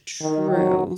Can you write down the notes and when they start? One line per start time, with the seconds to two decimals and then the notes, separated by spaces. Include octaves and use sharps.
0.21 D#3
0.50 F#3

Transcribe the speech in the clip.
True.